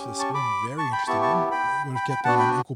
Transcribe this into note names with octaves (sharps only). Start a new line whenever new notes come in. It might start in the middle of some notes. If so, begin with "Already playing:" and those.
Already playing: C#4 G4
A5 C#6
B5 D6
A5 C#6
G5 B5
B3 E4 G4 A5 C#6
A5 C#6
G5 B5
G5 B5
G5 B5
B3 D4 F#4 F#5 A5
G5 B5